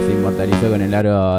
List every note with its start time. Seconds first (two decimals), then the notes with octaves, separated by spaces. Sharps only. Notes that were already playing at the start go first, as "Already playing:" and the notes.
Already playing: F#3 A#3
0.52 F#2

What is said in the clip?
se inmortalizó con el largo